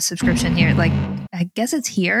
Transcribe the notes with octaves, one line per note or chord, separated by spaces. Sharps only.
G1 C2 A#3 B3
F2 C#3 G3 G#3